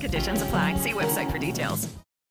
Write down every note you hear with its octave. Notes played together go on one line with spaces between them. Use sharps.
A1 C#4 F4 G4 E5
D3 F#3 F5
D#3 E3 E4 F#4 A#4